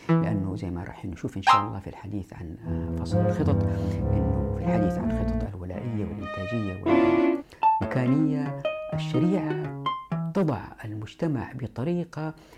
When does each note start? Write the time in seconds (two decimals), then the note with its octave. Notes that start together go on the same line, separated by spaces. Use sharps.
0.09 E3
1.47 G5 G#5 A#5 C6 D#6 E6
2.64 E2
3.10 G#2 F3
3.42 E2 G2
3.96 C#2 G#2
4.63 F3
5.03 A#1 A3
5.74 G#2
6.22 D#5
6.86 B3 C#4 D4 E4 F4
7.63 A5
7.82 A2
8.07 C4
8.46 C#3
8.65 D#5
8.92 D#3
9.14 D#4
9.50 F#4
9.64 C#3
9.86 C6
10.12 E3